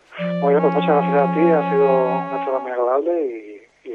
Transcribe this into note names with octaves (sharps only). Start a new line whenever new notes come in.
F3 D5
C#4